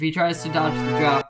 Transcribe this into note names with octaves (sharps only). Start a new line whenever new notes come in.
B2 A4